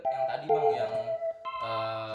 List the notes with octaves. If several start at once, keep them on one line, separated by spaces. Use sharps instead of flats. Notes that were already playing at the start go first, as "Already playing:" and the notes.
E5 G5
A4 F5 G5
E5
C6 E6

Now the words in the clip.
yang tadi bang yang eh,